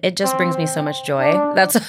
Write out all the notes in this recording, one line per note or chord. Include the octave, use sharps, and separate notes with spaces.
C4
D4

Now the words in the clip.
it just brings me so much joy. That's